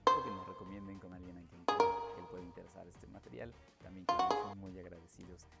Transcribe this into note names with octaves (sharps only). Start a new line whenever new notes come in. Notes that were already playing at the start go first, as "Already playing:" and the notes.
C5
G#4
A#4
F4
F#4
G#4